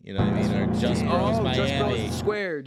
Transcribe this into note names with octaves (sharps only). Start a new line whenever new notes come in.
F1 A#2 F3 G#3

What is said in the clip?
You know what I mean? Or Just saying. Bros oh, Miami. Just Bros squared.